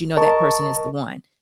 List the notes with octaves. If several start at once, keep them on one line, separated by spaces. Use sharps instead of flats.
A#4 D#5 A5 C#6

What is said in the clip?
you know that person is the one.